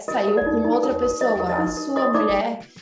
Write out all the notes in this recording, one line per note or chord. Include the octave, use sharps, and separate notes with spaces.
A#4 D#5
A#4
D5
D#4
D#4
A#4
A#4
A#4 D#5
A#4
D#5
D#4
A#4
A#4 D#5 D#6
D#4 D5 D6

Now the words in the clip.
saiu com outra pessoa? A sua mulher